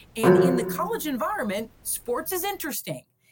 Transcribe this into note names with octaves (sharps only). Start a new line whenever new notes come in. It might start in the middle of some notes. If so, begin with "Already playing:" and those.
C3 F3 F#3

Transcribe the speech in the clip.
And in the college environment, sports is interesting.